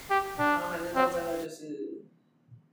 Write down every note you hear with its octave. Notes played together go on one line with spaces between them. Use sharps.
G4
D4
C4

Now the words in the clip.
然后反正到最后就是